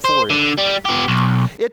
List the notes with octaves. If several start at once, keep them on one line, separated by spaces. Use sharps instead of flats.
C5
D3
G3
B3 G4
B1